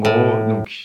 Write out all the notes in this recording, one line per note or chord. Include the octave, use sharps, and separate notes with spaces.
A2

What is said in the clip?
gros, donc